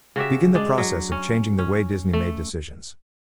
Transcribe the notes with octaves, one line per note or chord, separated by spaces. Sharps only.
C#3 F#4 G4 E5
G#3 D4
F#3
C#4
C#4
A3